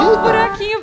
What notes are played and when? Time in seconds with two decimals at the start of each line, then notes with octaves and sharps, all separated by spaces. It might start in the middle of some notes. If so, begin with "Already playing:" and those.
Already playing: F#3 A3 D4
0.25 G4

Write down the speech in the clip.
um evita. buraquinho